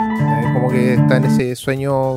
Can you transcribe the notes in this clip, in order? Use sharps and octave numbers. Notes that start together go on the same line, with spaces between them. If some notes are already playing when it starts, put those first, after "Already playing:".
Already playing: A3 A5
B5
D3
A5
D3 B5
A3
D3
A3